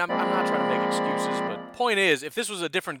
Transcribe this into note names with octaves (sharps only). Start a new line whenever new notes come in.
F3 G#3 A#3 C4 D5 B5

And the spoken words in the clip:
I'm, I'm not trying to make excuses, but point is, if this was a different